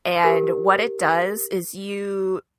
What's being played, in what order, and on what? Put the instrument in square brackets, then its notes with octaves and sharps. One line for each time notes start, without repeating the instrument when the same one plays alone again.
[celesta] G4 A#4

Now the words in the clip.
And what it does is you